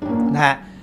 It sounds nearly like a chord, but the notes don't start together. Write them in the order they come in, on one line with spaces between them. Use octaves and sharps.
D4 C#4 A#3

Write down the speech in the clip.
นะฮะ